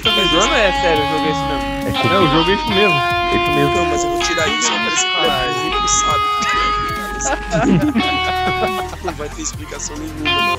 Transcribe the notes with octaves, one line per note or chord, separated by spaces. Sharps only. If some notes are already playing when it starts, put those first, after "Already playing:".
F4
C#4
C4
D#4
F4
G#4
F#4
D#4
F4
F#4
G#4
F#4
F4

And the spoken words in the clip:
estão me zoando ou é sério o jogo é isso mesmo? É É, o jogo é isso mesmo. é isso mesmo. Não, mas eu vou tirar isso, vai isso, parecer que ele é caralho. burro e não sabe. não vai ter explicação nenhuma, não,